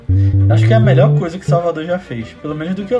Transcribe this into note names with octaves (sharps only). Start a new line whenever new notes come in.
F#2
G2
G2
A2
A#2
C3
D3
D3